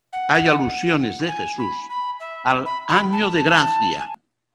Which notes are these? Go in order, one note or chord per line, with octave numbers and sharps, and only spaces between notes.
F#5
G#5
B5
B5
E5
B5
B5
A5
A5
G#5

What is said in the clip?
Hay alusiones de Jesús al año de gracia.